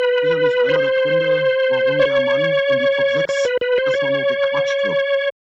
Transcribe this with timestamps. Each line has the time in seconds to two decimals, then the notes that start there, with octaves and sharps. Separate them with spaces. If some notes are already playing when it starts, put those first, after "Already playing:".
Already playing: B4
0.69 C5
1.99 C#5
3.29 C#5
3.45 B4
3.61 B4
3.78 C5
3.94 C#5